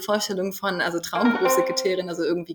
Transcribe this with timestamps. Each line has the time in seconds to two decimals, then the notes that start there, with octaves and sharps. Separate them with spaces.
1.15 A#3
1.25 A#4
1.35 F#4
1.45 C4